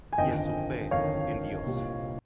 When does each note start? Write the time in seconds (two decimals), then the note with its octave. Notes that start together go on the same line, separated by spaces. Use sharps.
0.13 G#5
0.18 G1 F2 D#3 D#5 G5
0.91 G1 F2 D#3 C#5 F5
1.64 C2 A#2 G3